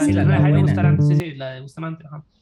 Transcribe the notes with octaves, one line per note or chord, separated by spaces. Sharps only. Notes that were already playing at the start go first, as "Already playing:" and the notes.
Already playing: D4
G2
D3
D3
G2
G2
D3
D3